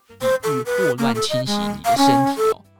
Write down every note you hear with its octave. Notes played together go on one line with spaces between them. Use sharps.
C5
A4
B4
A#3
A4
D#5
G#3
F5
C#4
A4